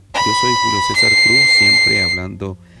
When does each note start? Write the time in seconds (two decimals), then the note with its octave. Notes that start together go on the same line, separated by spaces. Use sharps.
0.14 B5
0.96 C7